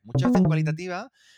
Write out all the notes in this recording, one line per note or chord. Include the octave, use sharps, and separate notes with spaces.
C3
B3
F#3
D#3